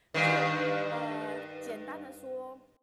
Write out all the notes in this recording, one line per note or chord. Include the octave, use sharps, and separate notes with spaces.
G2 D#3